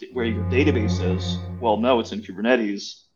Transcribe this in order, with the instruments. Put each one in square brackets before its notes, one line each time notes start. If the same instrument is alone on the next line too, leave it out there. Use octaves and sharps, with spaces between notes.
[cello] F#2 F3